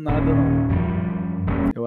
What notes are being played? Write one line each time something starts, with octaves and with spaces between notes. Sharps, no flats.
D#1 A#2 D#3 C#4
F#2 F3 G3
E1 G3 A#3 C#4